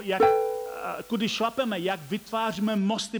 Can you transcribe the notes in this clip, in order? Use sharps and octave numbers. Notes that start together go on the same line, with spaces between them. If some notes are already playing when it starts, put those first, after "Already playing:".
A4 B4 G5